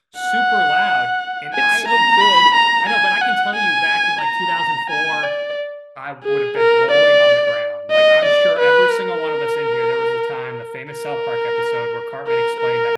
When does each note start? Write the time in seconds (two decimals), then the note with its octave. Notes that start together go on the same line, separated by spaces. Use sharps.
0.20 F#5
1.54 G#5
1.88 A#5
2.21 B5
2.54 A#5
2.88 G#5
3.22 F#5
3.56 G#5
4.22 A#5
4.90 G#5
5.23 D5
6.24 G#4
6.57 A#4
6.91 D5
7.91 D#5
8.25 D5
8.59 B4
8.91 A#4
10.93 A#4
12.27 A#4
12.60 A#4